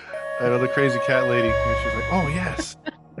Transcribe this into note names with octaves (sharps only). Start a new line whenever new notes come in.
C#5 D#5
B1 A2 C#7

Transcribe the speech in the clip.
I know the crazy cat lady. And she's like, "Oh yes,